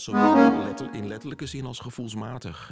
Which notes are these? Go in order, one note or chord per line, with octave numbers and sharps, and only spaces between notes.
G#3 B3
D#4
A#3 C#4